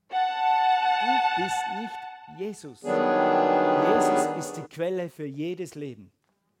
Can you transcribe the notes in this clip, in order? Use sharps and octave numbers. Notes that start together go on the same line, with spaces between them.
F#5 A5
D#3 F#3 G3 B3 D4 G#4